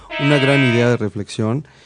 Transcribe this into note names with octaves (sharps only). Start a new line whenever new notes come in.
D#4 E4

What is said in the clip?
una gran idea de reflexión.